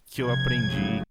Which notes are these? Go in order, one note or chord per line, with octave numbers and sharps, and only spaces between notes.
A#1 C3 G#6
A1 C#3 F#3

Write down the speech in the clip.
que eu aprendi